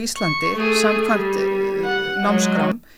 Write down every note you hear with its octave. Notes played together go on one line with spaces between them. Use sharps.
C#6
A3 G#4
G3
F#5
F#3 G#3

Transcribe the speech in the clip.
Íslandi, samkvæmt uh, námskram,